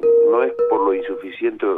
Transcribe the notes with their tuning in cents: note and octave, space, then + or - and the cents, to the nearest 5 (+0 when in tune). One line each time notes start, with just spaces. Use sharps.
A#4 +5
A#4 +45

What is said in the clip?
no es por lo insuficiente.